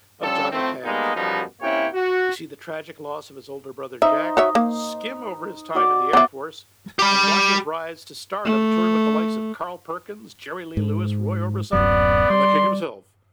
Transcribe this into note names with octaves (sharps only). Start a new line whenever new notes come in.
D3 F3 G3 C#4 A4
F2 A2 A3 C4
G3 G#3 A#3 B3 D#4
F#2 B2 F3 G3 B3 D#4
C3 A#3 C#4 E4 C#5 G5
F#4
D#4 C5 E5
F#4 C#5 E5
A#3
F#4 D5
B3 D5 E5 F#5 C6
G4 B5
A3
G#2
D1 F#2 F#3 B3 D5
G3 C6